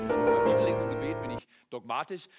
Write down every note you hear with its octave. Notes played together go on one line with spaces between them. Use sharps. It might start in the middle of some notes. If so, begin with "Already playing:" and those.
Already playing: A2 A3 A4
D4 A#4
A#4
A2 C5